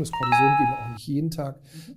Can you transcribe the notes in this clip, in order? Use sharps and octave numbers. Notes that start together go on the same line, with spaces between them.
A#5
E6
G#5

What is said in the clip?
Das Cortison geben wir auch nicht jeden Tag, mhm.